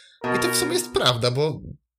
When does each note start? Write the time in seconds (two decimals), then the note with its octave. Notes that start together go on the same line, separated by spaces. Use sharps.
0.24 B2 A#4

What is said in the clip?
I to w sumie jest prawda, bo